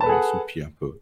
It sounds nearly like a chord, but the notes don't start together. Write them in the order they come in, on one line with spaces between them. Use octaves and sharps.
A5 B4 A4 G#4 F#5